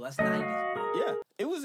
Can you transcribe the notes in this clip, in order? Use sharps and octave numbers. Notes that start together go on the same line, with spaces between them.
F#3 A3 D#5
F#4 D#5 F5
G#4 A#4 A#5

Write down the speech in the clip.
That's 90s, bro. yeah, it was.